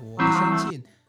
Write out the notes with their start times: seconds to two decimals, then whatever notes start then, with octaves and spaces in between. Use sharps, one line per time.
0.19 E3 F#3 G3 C4 E4
0.35 F3
0.40 F#3
0.50 A3